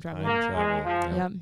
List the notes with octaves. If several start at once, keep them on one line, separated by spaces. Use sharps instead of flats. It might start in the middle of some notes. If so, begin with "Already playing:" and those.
A#3
G#3
F3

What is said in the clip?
travel. Time travel. Yep. Yep.